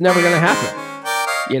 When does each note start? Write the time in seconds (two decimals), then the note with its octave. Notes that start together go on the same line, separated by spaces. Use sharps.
0.07 G3 B3 D5
0.46 D#3 G#3 C5
0.76 C#4
1.04 A#4 D5 G5
1.27 C#5 D#5 F5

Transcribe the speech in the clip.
never going to happen. You